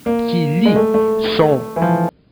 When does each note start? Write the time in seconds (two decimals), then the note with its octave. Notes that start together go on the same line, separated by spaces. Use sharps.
0.06 A#3
0.65 G#3
0.76 A3
0.94 A3
1.76 E3
1.82 F3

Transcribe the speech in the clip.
qui lie son,